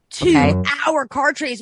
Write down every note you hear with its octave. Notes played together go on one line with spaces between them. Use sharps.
E2
F#2